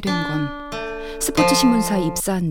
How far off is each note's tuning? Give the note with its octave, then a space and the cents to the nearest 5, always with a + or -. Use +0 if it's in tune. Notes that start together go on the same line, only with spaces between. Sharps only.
D4 -20
A3 +25
F3 +0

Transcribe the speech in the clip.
된건 스포츠 신문사에 입사한